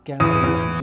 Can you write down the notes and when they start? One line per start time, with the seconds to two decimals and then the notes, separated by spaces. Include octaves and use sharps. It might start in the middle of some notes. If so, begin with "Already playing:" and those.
0.20 E2 D#6
0.44 E2